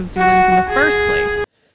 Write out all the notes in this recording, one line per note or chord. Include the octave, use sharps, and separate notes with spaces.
F#4
G#4